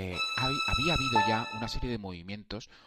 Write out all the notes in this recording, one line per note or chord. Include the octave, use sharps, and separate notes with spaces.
E6
A5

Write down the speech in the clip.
había habido ya una serie de movimientos